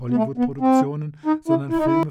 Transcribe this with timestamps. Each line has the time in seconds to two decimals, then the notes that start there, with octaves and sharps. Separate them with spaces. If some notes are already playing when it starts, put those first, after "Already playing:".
0.10 B3
0.16 A3
0.37 B3
0.61 C4
1.26 D#4
1.48 E4
1.70 E4
1.78 D#4
1.85 E4